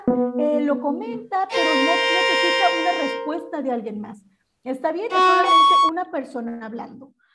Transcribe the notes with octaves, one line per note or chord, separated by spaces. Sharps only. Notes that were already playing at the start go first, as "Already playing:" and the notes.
B3
A#4 C5
F#4
C#6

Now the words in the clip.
eh, lo comenta, pero no necesita una respuesta de alguien más. ¿Está bien? Es solamente una persona hablando.